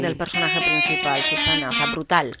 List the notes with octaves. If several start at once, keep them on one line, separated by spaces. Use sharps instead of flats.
F#4
F4
F#4
F#4
D4
D#4
D4
A#3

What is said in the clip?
del personaje principal, Susana, o sea, brutal.